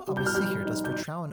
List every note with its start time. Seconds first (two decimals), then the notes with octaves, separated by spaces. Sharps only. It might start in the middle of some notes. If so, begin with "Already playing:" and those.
0.07 G3
0.17 G6
0.26 F6
0.35 G3 G6
0.65 D#4
0.84 G6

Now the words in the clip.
aber sicher das Vertrauen